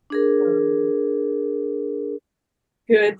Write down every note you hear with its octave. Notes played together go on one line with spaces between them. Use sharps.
D4 G#4 A#4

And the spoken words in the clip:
um good.